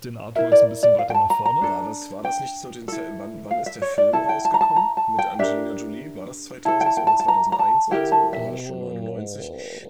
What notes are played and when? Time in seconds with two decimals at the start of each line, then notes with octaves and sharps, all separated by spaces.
0.36 E4 A#4 E5
0.52 D5
0.83 D5
0.99 F5
1.10 G5
1.14 A5
1.30 A#5
1.46 A#5
1.61 D4 A4
2.25 G5
2.88 E4 A4
3.51 F5
3.66 E5
3.82 C#5
3.98 D5
4.13 E4 A4 A5
4.29 G5
4.45 A5
4.54 A#5
4.61 A5
4.76 A#5
4.97 A5
5.19 G5
5.39 D4 G4 A#4 E5
6.65 E4 A4 A5
6.81 G5
6.86 A5
6.97 G5
7.07 A5
7.20 A5
7.28 A#5
7.52 A#5
7.59 A5
7.91 E4 G4 A#4 G5
8.12 A5
8.33 E5